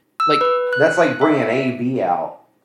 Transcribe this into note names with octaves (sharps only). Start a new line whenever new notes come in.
E6
B4
F#6
E5